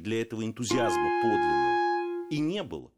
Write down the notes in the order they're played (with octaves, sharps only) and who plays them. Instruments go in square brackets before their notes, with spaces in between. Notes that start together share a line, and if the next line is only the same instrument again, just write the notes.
[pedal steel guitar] F4 C6 [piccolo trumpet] G#5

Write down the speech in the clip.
для этого энтузиазма подлинного и не было.